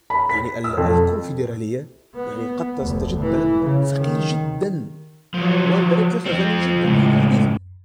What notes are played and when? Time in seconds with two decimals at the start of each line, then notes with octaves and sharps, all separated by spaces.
0.10 B5
0.29 B6
0.64 E6
0.77 F2
2.15 B3
2.79 F1 D2
3.20 E3
3.63 C#3
3.97 D#3
5.34 F3 F#3
6.26 F3 C4
6.84 C#2 A2